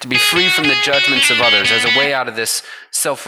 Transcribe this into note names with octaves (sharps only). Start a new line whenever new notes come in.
G#4
F#4
G#4
F#4
C#4
D4
C#4
B3
B3